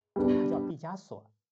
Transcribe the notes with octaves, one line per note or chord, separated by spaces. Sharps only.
G3 B3 D4